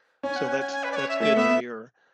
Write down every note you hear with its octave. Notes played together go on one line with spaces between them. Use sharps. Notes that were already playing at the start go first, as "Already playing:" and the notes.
C#4 G#5
F#5
G#5
G#5
G#5
B4
D5
C#5
E5
A3 E5
B3 E5